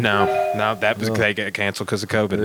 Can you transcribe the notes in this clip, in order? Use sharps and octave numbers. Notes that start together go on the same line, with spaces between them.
G4
F#5
D#5
F5